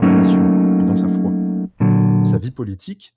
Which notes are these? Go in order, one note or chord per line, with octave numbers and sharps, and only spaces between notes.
F#3 A3 A#3 C#4 D#4
A#2 D3 F#3